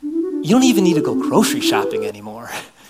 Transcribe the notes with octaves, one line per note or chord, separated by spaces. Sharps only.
D4
E4
F#4
D4
C4
E4
E4
E4
A4
F#4
C4
D4
C4
D4
E4
G4
B4
A4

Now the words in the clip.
You don't even need to go grocery shopping anymore.